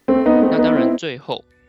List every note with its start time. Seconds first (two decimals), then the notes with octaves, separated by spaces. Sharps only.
0.08 A3 C4
0.26 B3 D#4
0.42 A3 C4
0.59 B3 D#4
0.76 C4 E4